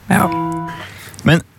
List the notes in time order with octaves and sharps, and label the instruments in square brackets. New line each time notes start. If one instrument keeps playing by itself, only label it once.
[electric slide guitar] E3 [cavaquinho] F5 B5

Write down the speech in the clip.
Ja. Men